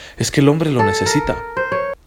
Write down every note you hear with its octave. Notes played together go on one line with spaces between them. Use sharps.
A4
A#4
C5
C#5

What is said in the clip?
es que el hombre lo necesita.